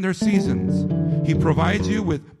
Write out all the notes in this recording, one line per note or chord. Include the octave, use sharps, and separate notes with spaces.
A3
G3
F#2 F#3
D3
D3 E3
D3
F#2
F#2
F#2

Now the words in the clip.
their seasons. He provides you with